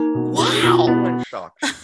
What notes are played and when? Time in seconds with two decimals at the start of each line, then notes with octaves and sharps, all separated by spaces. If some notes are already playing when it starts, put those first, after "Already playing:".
Already playing: A#3 D#4
0.15 B2
0.39 B2 E4
0.63 B2 F4
0.87 B3 E4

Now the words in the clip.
wow. in shock.